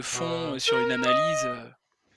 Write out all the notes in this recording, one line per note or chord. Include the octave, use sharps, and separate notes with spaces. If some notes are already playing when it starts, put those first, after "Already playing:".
B2
A#4
D#5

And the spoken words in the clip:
fond, euh, sur une analyse. Euh.